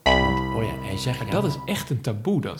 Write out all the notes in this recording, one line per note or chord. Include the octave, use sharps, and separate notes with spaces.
C2 B5